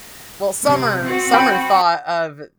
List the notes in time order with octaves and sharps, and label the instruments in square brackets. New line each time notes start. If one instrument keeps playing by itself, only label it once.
[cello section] C3
C4 F#4
[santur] G5 B5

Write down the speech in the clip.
well summer summer thought of